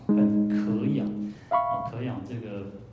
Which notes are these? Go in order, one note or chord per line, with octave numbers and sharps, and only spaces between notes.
G#3 D#4
E5 F5 B5 C#6